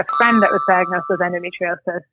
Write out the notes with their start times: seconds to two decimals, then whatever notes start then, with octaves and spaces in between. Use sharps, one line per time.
0.09 D6 E6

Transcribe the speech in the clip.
a friend that was diagnosed with endometriosis